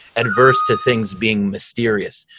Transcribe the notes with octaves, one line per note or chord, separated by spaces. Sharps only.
F6
F#6
D#6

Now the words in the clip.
adverse to things being mysterious.